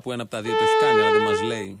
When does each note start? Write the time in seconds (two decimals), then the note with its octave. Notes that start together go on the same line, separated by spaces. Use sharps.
0.49 A4